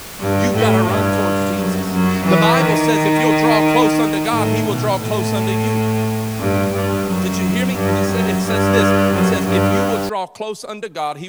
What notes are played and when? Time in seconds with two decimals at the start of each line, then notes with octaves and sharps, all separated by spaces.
0.20 G2
0.54 A2
0.88 G2
1.57 F#2
1.92 F#2
2.26 E3
2.60 D#3
4.32 A2
4.67 B2
5.01 A2
6.39 G2
6.73 G2
7.07 F#2
7.75 G2
8.11 F#2
8.45 G2
9.14 F#2
9.48 G2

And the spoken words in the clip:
You've got to run towards Jesus. The Bible says if you'll draw close unto God, He will draw close unto you. Did you hear me? He said, it says this it says, if you will draw close unto God, He